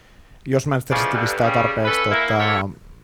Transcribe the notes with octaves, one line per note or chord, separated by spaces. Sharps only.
A2 C#3 F3 G#3 B3 D5
G2 D3
C#3 G3
C#4 A4 B4
A#3 E4
F3 A3 A#3 A4 C#5